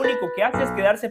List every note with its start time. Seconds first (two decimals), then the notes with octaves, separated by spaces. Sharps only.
0.04 B4 A6 A#6
0.54 B1